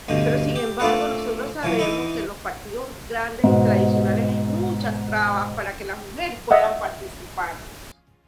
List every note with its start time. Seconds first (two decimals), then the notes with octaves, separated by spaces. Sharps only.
0.09 D2 G2 B2
0.56 G4
0.80 A3 A#3 D4 F4 A4
1.63 A#2 E3 F#3
1.79 E3 D#4 E4
3.44 G#2 B2
6.51 D#5 E5 F#5